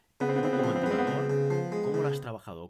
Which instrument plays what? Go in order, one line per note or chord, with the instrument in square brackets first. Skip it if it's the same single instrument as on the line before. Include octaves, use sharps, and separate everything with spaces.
[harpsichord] C#3 [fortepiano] B3
[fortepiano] C4
B3
[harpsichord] C#3 [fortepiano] C4
[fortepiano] B3
C4
[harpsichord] F3 [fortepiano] B3
[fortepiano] C4
B3
[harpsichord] G#3 [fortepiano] C4
[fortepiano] B3
[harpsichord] C#3
C#3
F3
G#3
C#3